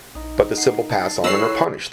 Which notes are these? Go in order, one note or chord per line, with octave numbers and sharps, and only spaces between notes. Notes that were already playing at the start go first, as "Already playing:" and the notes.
A#1 D#4
F#5 C7
A5 A6 C7
E3 A4 B4 C#5 F#5 E6 A#6 C7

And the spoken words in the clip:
but the simple pass on and are punished.